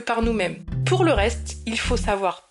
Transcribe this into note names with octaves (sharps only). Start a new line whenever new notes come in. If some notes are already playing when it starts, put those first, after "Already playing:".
E3 G3
C3 E3
D2
D#1 F3